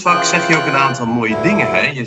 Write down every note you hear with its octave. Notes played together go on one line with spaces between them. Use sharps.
C#3 E3 F4 G5 F#6
F2
D2 G2 D3 E4